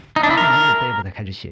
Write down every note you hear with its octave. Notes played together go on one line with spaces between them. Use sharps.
D#4
D4
E4
A#4